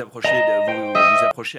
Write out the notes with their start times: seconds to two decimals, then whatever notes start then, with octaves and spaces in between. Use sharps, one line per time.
0.25 D#5 A5 A#5
0.68 C5 G5
0.95 D#5 E5